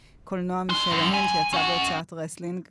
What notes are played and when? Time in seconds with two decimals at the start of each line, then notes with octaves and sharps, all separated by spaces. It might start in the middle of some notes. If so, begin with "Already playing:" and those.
0.69 F#4 C6
0.90 F#2
1.14 G#5
1.54 C#4 F#5